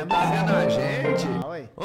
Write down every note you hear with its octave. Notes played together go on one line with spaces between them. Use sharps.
A5
E3 F#5 G#5
A3 C5 D5
C#3
F2 A#4 C5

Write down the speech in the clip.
Ele tá vendo a pro gente? Bruno, tá.